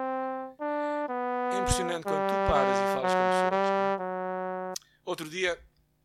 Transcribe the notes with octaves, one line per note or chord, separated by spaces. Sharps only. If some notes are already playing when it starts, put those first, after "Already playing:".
Already playing: C4
D4
B3
G3
G3
F#3
G3
F#3